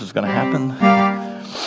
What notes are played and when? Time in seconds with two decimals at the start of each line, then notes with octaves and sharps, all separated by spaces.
0.24 G3 C4 G4
0.80 G3 A#3 G4 D5 F5